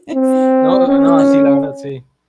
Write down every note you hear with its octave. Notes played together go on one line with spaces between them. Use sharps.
C4
C#4